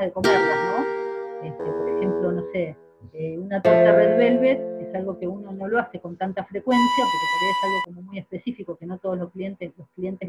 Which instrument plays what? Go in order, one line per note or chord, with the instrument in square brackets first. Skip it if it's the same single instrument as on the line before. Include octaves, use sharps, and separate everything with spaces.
[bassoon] A#3 [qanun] G4 A#4
[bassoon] E2
[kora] F3 A3
[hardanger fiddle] B5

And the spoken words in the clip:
de comerlas, ¿no? Este, por ejemplo, no sé, eh, una torta red velvet es algo que uno no lo hace con tanta frecuencia, porque por ahí es algo como muy específico, que no todos los clientes, los clientes